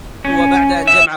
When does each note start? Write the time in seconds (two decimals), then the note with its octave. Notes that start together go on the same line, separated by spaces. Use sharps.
0.25 C#4
0.87 E5